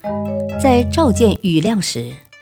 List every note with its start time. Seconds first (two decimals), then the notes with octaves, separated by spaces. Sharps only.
0.04 G2 D#3 G#3 D#5
0.28 C#5
0.52 F2 C#3 G#3 D#5
1.01 F2 D#3 G3 D#5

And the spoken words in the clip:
在召见庾亮时，